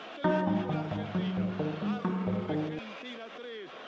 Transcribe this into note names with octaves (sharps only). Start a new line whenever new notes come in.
F#3 D#4
G#2
D#3
G#2
F#3
G#2
D#3
G#2
F#3
G#2
D#3